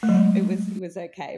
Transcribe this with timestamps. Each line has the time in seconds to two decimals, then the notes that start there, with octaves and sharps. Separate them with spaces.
0.03 A3
0.09 F#3
0.14 G#3